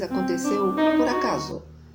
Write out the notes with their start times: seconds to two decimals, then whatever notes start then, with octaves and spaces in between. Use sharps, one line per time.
0.10 C4
0.44 D4
0.77 D#4
1.10 F#4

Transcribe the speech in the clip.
aconteceu por acaso,